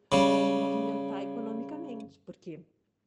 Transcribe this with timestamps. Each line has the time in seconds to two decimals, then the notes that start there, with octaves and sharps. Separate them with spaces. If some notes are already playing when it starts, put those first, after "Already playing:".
0.12 C#3 G3